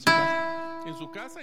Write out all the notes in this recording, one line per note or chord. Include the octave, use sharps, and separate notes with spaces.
E4